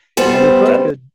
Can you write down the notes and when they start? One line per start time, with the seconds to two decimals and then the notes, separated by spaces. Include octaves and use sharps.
0.17 G3 B3 C5